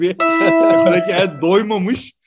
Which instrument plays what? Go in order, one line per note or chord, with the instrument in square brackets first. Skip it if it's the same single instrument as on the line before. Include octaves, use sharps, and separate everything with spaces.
[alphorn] E4 [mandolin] E5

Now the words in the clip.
bir hareket yani doymamış